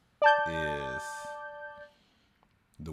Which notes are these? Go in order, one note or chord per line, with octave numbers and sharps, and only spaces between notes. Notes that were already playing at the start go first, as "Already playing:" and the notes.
D5 A5 G6